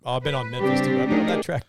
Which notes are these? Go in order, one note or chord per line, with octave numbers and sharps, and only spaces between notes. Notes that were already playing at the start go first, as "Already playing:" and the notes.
B4
C#3 G3 C4 D4 G4
A3 D4 D#4 G4 G#4 A#4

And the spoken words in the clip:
I've been on Memphis too, but I've been on that track